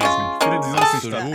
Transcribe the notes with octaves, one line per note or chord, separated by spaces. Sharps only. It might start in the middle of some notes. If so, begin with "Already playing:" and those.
G#3 C#4 F4
G#3 A#3 C#4
G#4 A4